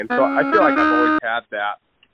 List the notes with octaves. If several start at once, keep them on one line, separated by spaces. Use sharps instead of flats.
B3
C#4
E4
D#4
C#4
D#4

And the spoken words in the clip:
And so I feel like I've always had that.